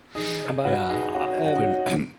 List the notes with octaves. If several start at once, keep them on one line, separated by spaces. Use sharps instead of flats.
D#4 G#4
F#4 B4
D#4 G#4
C#4 F#4
F#4
D#4
C#4